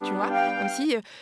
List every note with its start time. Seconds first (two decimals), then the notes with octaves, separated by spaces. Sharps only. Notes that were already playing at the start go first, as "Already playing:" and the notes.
Already playing: G3 B3 D4
0.31 F5 G5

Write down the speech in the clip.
Tu vois Comme si euh,